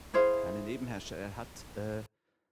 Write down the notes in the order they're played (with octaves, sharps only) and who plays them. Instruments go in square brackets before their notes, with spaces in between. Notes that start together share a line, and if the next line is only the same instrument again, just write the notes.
[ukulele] E4 G#4 C5 F5